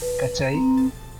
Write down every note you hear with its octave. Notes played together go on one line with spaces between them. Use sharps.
B4
A#5
C4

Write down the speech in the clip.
¿cachai?